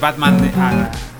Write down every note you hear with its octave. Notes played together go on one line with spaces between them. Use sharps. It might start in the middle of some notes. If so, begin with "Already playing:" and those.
B2 F#3 A#3 C#4 F4 A4
C3 F#3 F#4
D#2 A2 G3 G#5